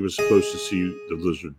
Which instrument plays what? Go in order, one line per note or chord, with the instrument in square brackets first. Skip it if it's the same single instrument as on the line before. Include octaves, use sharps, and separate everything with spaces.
[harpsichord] G#4 D#5 G#5